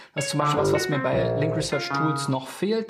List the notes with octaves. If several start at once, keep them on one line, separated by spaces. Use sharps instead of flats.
C#5
D3
G1
F#4
C4
A#1
F4
C#3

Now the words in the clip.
Das ist zum Beispiel was, was mir bei Link Research Tools noch fehlt.